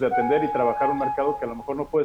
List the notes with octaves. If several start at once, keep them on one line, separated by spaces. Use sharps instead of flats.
F#5
G#5